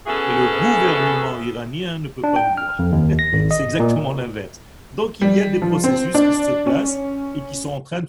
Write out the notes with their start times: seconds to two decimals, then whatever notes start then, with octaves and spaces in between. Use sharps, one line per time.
0.07 B3 C#4 E4 F#4 G#4 A4
2.24 D4
2.36 G5
2.57 F6
2.79 F2
2.92 D#2
3.19 A#6
3.33 G#1
3.51 D#5
3.80 A#2
5.21 G3
5.62 F3
5.84 C4
6.14 D4
6.67 C#4